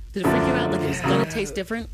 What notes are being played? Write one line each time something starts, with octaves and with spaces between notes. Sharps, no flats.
F#2 D3 F3 A3 D4
C#3 F#3 A#3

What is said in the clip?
Did it freak you out? Like it was gonna taste different?